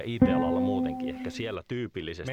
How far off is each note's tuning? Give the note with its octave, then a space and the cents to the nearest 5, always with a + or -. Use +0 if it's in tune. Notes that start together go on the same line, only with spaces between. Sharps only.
C4 -40